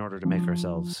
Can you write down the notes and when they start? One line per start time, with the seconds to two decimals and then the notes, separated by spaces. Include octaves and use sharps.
0.25 F3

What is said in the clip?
order to make ourselves